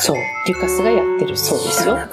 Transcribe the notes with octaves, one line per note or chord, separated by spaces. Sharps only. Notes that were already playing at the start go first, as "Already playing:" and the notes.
A5 C7 C#7
E6
F#3 F#4 F#6 C#7 E7
A#5 C#6
D3
F5 B5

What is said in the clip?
そう、デュカスがやってるそうですよ。